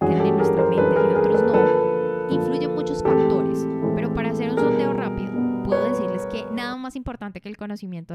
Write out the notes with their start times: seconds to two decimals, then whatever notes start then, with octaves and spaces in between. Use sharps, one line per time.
0.01 G2 E3 G#3 C#4 F#4 G#4
0.20 G4 A4
0.39 G#4 A#4
0.58 A#4 C5
0.78 G2 E3 G#3 C#4 A4 B4
0.96 G#4 A#4
1.15 G#4 A#4
1.34 A4 B4
1.54 D3 F3 A#3 A4 B4
2.30 D3 F3 A#3
3.05 A2 E3 G#3 C4 G4 A4
3.82 A2 E3 G#3 C4
4.57 B2 G3 B3 G#4 A#4
5.34 B2 G3 B3
5.72 B4 C#5